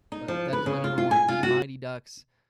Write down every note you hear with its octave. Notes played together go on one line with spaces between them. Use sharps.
D#4
F3
B4
C#3
F4
F4
G#5
F4
F#4